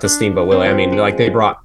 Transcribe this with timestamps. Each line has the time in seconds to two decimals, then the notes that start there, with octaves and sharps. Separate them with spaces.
0.04 D4
0.51 C4
0.65 F3
0.92 G#3